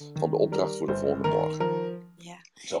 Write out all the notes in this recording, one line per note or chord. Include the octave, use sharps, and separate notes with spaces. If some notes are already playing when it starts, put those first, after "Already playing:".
Already playing: D3
D#3
G3 A#4
G1 C5
D#3 A#4
F3 A#4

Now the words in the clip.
van de opdracht voor de volgende morgen. Ja, Zo.